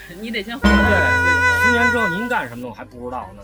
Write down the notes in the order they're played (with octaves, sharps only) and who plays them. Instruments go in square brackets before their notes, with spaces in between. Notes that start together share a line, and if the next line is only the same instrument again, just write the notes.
[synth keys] C2 G#3 C6 [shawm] B4
[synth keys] F2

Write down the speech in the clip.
对你得先活在一百岁以后。十年之后您干什么我还不知道呢。